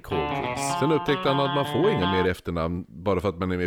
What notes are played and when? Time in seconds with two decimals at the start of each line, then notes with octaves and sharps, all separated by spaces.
0.12 D3
0.31 C#3
0.43 B2
0.56 C#3
0.70 F3
1.08 F#3
1.27 F3
1.45 F3
1.65 D3
1.84 D3
2.02 F3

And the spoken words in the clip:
cauldrons. Sen upptäckte han att man får inga mer efternamn bara för att man är med